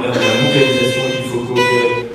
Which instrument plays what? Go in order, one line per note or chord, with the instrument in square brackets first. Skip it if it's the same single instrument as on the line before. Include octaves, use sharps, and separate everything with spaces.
[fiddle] C5
B4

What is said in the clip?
l'ère de la mondialisation et qu'il faut coopérer